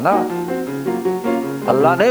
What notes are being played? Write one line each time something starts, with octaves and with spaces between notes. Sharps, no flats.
A#3 D#4 F#4
F3
C4 F#4
C#3
F#3 A#3 F4
F#3
A#3 C#4 F4
C#3
G#3 C4
C3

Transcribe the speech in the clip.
نا۔ اللہ نے